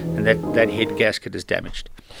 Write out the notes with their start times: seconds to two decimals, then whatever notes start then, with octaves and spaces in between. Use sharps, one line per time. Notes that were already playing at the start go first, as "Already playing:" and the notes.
Already playing: E1 D2 C#3 E3 G#3
0.09 G#4
0.27 A4
0.43 G2 D#3 G#3 C4 G#4
0.60 A4
0.77 A#4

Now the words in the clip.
and that, that head gasket is damaged